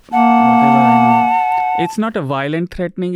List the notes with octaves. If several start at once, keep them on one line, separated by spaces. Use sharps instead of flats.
A#3 F#5 A5